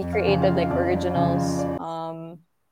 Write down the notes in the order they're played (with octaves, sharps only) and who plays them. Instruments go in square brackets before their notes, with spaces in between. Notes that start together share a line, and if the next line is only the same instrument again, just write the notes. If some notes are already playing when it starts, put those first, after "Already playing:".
Already playing: [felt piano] F2
F5
C#3 F3
F5
F5
F2 D5
C#3 F3
D5